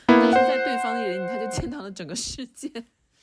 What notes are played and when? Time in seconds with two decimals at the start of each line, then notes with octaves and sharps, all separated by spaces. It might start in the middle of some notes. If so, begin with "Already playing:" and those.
0.08 A#3 B3 E4
0.33 C5 F#5